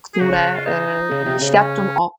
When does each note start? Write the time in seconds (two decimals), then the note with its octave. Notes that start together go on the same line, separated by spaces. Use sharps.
0.14 G#4
0.20 C#3 F#4
0.56 F4
0.66 D#4
1.11 C#3
1.26 C3
1.42 C#3
1.57 C#4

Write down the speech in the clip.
które e, świadczą o